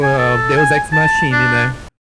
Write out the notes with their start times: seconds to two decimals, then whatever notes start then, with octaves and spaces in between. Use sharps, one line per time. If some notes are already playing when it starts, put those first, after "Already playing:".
0.03 G#5
0.18 A4
0.57 G#5
0.93 A5
1.32 D4